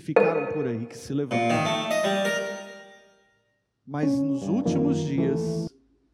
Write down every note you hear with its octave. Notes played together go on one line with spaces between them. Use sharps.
A#4
A#2
D#3
A3
D#5
G3
A#4
C#4
G2
F#2 D#3 F3 A#3
D#2 E3 A3